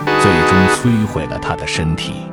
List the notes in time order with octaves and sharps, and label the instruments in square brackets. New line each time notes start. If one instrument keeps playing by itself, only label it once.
[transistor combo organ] D#4 F#4 G#4 B4 F#5 A5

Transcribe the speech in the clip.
最终摧毁了他的身体，